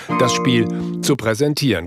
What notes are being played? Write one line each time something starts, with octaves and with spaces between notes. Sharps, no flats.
F3 A#3 D4 C6 D#6 C#7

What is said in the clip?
das Spiel zu präsentieren.